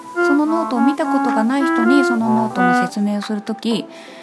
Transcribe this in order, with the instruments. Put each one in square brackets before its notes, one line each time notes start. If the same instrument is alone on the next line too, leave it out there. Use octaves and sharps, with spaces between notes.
[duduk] F4
A3
C#4
C#4
E4
F4
B2
B3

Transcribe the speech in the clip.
そのノートを見たことがない人にそのノートの説明をする時